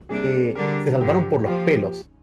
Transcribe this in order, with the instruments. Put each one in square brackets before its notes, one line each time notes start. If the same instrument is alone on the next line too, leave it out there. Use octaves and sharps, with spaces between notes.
[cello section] C3 G3 A#3 D4 [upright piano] G#4
[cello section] D3 G3 D4 G4 [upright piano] A#4
[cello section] G2 D3 F3 [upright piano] G4
[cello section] F3 A#3 F4 [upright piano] G4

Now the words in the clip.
eh, se salvaron por los pelos.